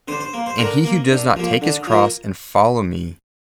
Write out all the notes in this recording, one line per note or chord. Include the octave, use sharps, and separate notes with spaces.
D3 C5
C5
A#3
C5
D3 A#4
A#3
D3
F3 A#3
D3
F3 A#3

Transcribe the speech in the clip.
And he who does not take his cross and follow me